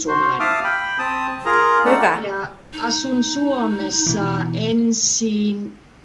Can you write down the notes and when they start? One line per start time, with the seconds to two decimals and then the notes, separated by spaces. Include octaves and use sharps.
0.08 F#4 C5
0.40 E5 F5 A5 D6 D#6 F6
0.64 G5 B5
0.99 C4 A5 D#6
1.46 F4 G#4 A#4 A#5
1.85 A3 C#4 D#4 D5 F#5
2.73 D#4
4.06 B2 E3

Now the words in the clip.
suomalainen. Hyvä. Ja asun Suomessa ensin